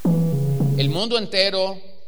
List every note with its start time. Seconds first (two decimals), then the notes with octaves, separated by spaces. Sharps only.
0.05 E3
0.32 C#3
0.60 C#3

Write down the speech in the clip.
el mundo entero,